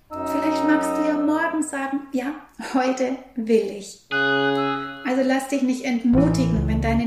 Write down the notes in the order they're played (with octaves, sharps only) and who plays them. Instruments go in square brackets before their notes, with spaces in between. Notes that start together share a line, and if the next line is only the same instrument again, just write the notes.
[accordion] F#2 E6 [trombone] D#4
[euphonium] C#3 [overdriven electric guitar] G#4 [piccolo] F#6
[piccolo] E6
[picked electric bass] A1 E3
C#2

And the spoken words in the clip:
vielleicht magst du ja morgen sagen, ja, heute will ich. Also lass dich nicht entmutigen, wenn deine